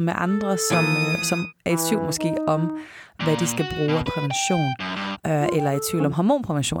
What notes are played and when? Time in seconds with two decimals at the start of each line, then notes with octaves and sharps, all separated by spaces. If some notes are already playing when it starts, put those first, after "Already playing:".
0.23 A4
0.70 E3 F3 A#3 D#6
1.68 E3
2.18 D#4
3.20 A#2
3.60 F#4
3.88 B2
4.07 B4
4.31 G5
4.80 F#2
4.96 G2
5.41 F4
5.58 G5
5.72 A4
6.00 F3 C#4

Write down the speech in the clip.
med andre, som, øh, som er i tvivl måske om, hvad de skal bruge af prævention. Øh, eller er i tvivl om hormonprævention